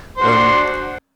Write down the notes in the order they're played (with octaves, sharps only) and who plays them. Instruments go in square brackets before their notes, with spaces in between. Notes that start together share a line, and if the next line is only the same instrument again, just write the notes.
[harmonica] C5
F#4
D4